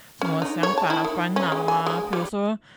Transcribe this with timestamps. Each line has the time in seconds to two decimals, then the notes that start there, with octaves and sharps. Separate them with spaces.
0.21 C#4
0.42 D#4
0.63 C#5
0.78 A5
0.90 E4
1.05 D#3
1.36 C#4
1.52 G#3
1.68 G#5
1.86 G#3
2.13 G3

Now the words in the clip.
什么想法、烦恼啊，比如说，